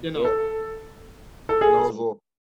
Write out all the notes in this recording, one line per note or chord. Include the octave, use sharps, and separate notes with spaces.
A4
A4
G#4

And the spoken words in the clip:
Genau. Ja. Genau also, so.